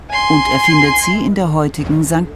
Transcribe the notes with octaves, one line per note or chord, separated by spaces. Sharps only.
G#5 C6